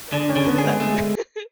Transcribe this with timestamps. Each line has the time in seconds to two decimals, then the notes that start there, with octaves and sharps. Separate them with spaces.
0.12 D3 D4
0.29 C#4
0.36 D3
0.47 B3
0.58 G#4
0.64 G#3
0.80 A3